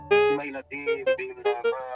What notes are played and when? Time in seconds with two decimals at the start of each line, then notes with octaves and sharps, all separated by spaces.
0.11 G#4
0.87 A#4
1.07 C5
1.45 G#4
1.64 A#4